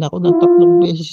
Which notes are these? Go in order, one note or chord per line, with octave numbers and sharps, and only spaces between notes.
F4
E4
F4